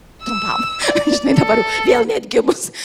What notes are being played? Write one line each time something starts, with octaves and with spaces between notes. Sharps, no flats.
E6
D5
A4